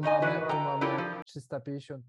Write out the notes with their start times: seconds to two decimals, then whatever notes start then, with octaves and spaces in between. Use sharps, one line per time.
0.03 A2 D#4 D#5 G#5
0.22 E3 F#4 B4
0.49 A4 G5 A#5
0.81 D4 E4 F4 G4 A4 A#4
0.98 F3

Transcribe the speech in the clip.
mamy, tu mamy 350